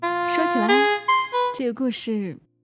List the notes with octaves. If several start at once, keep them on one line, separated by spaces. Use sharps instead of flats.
F4
G#4
C6
B4